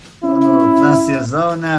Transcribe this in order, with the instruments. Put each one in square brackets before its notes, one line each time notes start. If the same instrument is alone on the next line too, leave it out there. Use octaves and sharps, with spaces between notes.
[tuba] C#4 [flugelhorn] E4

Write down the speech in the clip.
lá no francesão, né?